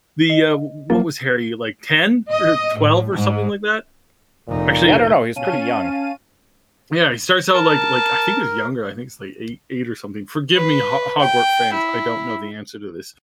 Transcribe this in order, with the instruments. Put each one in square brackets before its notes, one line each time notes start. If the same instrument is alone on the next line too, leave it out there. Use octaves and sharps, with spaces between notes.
[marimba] D#5
[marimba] F#3 [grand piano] A#3
[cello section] D#5
A2
G#2
[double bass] F1 D#4 [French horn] A#2
[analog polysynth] C#4 F5 A5 D#7
[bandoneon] A#4 [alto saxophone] A5
[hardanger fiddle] B4
G5
E4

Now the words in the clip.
the uh, what was Harry like ten or twelve or something like that. Actually, yeah, I don't uh, know. He was pretty young. Yeah, he starts out like like I think he's younger. I think it's like eight eight or something. Forgive me, Ho- Hogwarts fans. I don't know the answer to this.